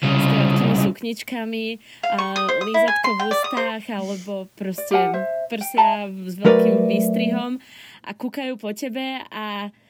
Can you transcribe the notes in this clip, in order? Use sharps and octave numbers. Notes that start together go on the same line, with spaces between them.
C2 C#3
F5
C#6
D#6
C5
D#6
E4
G#5
C6
G5
D5
D#6
C5
D5
G4 A#4 F#5 G#5
C5 E5
G5
E5 A5 A#5
F#3 A3 A#4 B4 D5